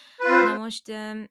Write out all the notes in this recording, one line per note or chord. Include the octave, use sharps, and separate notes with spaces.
C4 F4 B4 C5